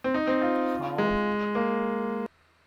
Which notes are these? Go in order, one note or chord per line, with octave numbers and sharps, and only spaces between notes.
C4
D#4
C4
F4
G#3
A#3